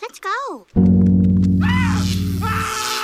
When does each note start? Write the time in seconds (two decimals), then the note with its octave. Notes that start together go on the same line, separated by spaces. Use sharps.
0.76 A1 F#2 F#3 A#3